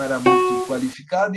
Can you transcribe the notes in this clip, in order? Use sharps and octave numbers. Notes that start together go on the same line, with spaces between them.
F#4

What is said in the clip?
era muito qualificado.